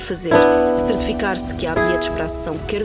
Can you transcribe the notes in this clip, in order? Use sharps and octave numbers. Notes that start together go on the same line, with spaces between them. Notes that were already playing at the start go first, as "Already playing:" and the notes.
B3 D4 E4
E4 G#4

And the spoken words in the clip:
fazer. Certificar-se de que há bilhetes para a sessão que quer